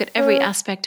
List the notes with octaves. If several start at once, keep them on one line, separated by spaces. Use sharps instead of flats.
C#4